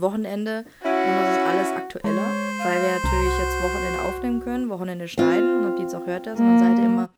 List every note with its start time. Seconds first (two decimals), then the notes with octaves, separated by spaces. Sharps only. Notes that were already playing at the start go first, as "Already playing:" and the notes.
0.85 C#4 E4 F#4
2.04 G#3 C5 C#5
2.59 F5
3.04 C2 A#5
3.24 F#4
5.18 C4 F4
6.37 A#3